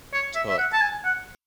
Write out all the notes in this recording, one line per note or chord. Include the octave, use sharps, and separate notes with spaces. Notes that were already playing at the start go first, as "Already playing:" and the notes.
C#5
E5
E5
F#5
A5
G#5
F#5